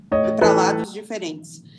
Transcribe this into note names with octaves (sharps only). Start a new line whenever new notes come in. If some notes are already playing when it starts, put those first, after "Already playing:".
A2 C#5 D#5
E3 A4 B4